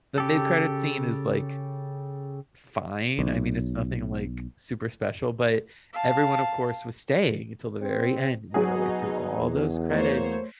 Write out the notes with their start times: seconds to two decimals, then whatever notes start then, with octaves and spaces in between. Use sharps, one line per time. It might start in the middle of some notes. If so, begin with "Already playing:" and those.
0.18 C#3 G4 A4
3.19 B1
5.93 F5 A5
7.82 C4
8.54 B2 F#3 D#4 F#4 G#4
9.39 E2
9.90 A3 A#3 C5 C#5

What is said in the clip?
the mid credit scene is like fine. I mean, it's nothing like super special, but everyone, of course, was staying until the very end. You got to wait through all those credits.